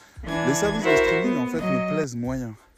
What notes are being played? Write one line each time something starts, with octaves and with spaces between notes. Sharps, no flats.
E3 D4 G#6
E4 F#4 A#4 C5 E5
B3
F#3 D#5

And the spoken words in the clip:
Les services de streaming, en fait, me plaisent moyen.